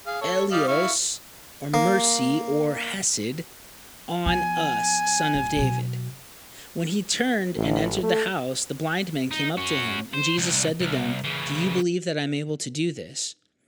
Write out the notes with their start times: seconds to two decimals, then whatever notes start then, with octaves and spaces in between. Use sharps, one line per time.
0.07 G#4 F5
0.21 A4 C#5
0.51 G3 D#5 F5
0.68 E4 F5 C#6
1.74 A#3
4.26 F3 B3 G#5
5.34 D1
5.56 B2 F#3
7.57 A1
8.02 A3
9.31 D#4
9.57 C#4 F#4
10.13 C5
10.38 C2 D3
10.81 C2
11.24 C#3 E3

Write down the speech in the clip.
Eleos, or mercy, or Hesed, on us, son of David. When he turned and entered the house, the blind men came up to him, and Jesus said to them, Do you believe that I'm able to do this?